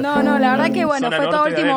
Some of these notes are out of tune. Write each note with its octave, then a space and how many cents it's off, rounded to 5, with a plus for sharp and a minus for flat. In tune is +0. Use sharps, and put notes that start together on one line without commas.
A3 +0 C4 +0